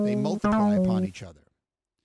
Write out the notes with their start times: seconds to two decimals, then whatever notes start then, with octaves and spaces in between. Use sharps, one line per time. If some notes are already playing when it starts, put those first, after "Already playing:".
Already playing: G#3
0.44 G#3
0.52 A3
0.60 G#3
0.76 F#3